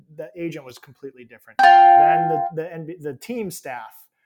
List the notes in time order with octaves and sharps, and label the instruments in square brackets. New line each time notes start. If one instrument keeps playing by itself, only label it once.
[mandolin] F4 G5